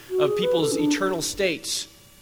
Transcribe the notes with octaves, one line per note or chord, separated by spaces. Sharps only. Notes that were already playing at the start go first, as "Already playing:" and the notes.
F#4
G#4
B4
A4
C#4
D4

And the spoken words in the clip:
of people's eternal states.